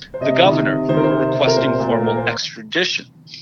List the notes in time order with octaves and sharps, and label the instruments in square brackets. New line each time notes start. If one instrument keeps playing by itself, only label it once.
[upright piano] C5
C3 D#5
D#3
C3
D#3 C5
A#4
C5
C3
C3
A#4
A#2 C5
A#2
A#4
A#3
A#4
C5